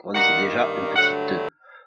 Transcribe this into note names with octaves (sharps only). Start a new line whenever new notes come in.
G2 D#3 G3 A#3 F#5
G2 D3 F#3 A3 F#5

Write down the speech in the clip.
C'est déjà une petite euh,